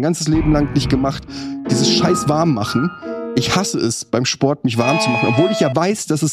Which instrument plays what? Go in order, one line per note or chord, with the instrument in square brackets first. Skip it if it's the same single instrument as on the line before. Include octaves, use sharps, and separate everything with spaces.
[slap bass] D1 G#1 B2 E3
B2
C2 D#3
[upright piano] C#3
C3 E3 F3 G#3 A3 B3
D#1 D#6
D#6 F6
A#3 E4
[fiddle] A3 G#5
E5